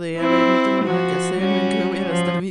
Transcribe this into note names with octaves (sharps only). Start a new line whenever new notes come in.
C4 E4
F3 F#4
G3 C#4 F#4
F3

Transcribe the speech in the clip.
de, a ver, no tengo nada que hacer, ven que me voy a gastar mi